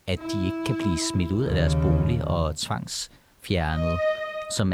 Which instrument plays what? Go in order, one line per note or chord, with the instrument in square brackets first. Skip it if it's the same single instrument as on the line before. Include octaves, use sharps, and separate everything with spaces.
[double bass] E4
D#2 C#3
[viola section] D#5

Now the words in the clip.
at de ikke kan blive smidt ud af deres bolig og tvangsfjernet, som